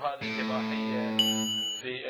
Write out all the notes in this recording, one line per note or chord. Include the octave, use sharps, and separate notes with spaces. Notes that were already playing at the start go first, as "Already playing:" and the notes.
A2
F#7